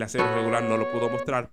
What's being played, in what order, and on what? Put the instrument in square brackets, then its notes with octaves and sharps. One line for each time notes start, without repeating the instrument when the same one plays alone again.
[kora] B3 F#4 A4 [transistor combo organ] C#5